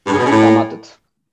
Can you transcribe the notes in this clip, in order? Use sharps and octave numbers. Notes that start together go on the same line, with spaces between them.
G2
C#3
B2
C#3
A2